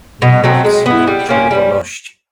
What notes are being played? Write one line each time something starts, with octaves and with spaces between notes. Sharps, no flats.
B2
F#3 A3 C4
G#3
B3 E4
G3
A#3 C#4 F4
G3